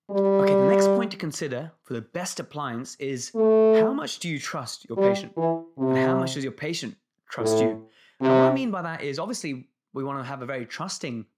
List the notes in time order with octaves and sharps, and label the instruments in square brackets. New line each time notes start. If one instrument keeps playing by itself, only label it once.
[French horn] G3
A3
G3
E3
C3
A2
C3